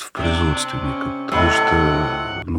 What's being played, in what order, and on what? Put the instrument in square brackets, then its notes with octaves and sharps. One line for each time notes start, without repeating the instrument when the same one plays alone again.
[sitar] C3 [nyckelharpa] C4 D4
[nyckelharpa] C#4
[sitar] A2 C3 [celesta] D#5 B5 E6 [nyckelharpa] F#5